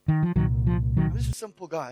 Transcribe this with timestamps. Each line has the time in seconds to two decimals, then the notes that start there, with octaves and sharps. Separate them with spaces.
0.08 D#3
0.23 F3
0.36 C2 A#2 D#3 F#3
0.67 F3
0.97 D#3 F#3